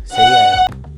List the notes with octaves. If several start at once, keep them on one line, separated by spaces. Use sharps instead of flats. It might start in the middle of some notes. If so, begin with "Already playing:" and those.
F#5